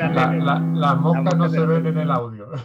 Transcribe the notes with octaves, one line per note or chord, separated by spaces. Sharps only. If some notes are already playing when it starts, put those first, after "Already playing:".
E3 C4 F#5